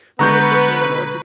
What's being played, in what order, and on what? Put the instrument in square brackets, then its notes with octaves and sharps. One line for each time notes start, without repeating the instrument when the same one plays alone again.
[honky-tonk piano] D3 G#3 [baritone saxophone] B3 [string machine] B4 [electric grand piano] A#5 C#6 G6